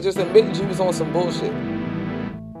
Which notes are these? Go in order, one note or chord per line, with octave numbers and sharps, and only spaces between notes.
D#3 E3 G3 A3 B3 E4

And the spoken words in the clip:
Just admit you was on some bullshit.